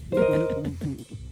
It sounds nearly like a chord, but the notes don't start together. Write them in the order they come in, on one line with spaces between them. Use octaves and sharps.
C5 A#4 D#5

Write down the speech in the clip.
o, o- o-